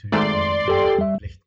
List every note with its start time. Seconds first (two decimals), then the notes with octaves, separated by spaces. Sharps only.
0.12 G#1 G#2 A3 D5 C6
0.68 G4 A4 G5
0.98 G3 E5